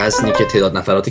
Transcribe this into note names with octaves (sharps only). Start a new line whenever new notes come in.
B4
C4
D#5
D5
C5